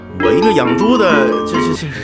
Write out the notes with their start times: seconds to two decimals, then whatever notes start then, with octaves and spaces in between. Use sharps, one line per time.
0.20 D4 F4 A4
0.42 A5
0.65 B3 E4 G#4
0.81 B5
0.95 C6
1.10 A3 D4 F4 A4 C6
1.32 D6
1.54 B3 F4 G#4 C6